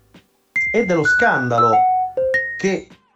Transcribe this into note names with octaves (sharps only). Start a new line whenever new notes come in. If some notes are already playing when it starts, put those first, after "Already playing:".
C7
F#6
E6
F#5
C5
A#6